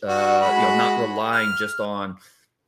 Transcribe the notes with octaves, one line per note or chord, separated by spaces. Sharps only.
F#4
G#3 F#4 B5
F6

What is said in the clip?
Uh, you know, not relying just on